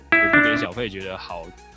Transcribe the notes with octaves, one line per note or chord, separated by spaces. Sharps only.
E4
D4